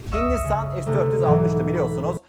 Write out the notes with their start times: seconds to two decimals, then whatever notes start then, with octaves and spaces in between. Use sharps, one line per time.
0.12 D#5 E5 C#6 E6 F6 C#7
0.44 C#3
0.86 D2 C3 A3
1.23 B1 G#2 E3
1.75 B5